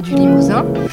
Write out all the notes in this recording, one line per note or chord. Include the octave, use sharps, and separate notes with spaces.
C#2 C#3 E3 A#3 C#4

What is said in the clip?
du Limousin.